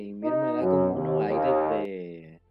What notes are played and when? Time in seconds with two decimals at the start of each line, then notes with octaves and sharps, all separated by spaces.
0.23 D#4
0.59 F#2
0.92 D#2
1.25 D#2